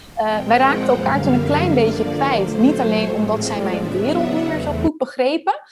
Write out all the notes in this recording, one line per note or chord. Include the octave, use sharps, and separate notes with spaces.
A#2 F3 G#3 C4 G5
F#5
F#2 D3 G3 A#3 F5
E5
D3 F3 A#3 D5
A#2 F#3 A3 C5
C#5
A2 F3 G#3 C4
D5
C#3 F#3 B3 D4 E5
F#5
E2 C#3 E3 A3 C4